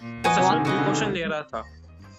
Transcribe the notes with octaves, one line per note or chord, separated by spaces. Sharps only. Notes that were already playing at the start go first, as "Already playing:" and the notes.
Already playing: A#2
F#4 B4 D#5 G#5
C3
D#3
D3
C#3 F#4 B4 D#5 G#5
D3
D#3
D3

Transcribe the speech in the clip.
वो सच में प्रिकॉशन ले रहा था।